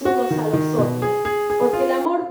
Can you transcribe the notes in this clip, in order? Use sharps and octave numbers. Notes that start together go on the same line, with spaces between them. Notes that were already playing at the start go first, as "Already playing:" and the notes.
F#4
D#3
D#3
B2
G#4
G#4
G#4
F4